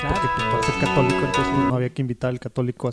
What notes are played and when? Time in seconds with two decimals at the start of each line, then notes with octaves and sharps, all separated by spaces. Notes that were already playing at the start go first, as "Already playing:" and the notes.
Already playing: B3
0.16 E4
0.38 A2 B3
0.63 A4
0.74 F#2
0.86 B3
1.10 E4
1.34 B3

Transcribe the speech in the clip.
Claro. Porque pues tú eres el católico, entonces pues no había que invitar al católico a